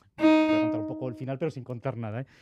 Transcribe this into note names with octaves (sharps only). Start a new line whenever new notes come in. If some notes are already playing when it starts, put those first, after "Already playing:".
D#4